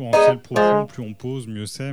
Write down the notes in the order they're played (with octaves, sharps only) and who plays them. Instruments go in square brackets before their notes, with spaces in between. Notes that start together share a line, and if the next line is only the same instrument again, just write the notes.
[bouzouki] G#3 B3 D#4
[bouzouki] F3 [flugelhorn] G#3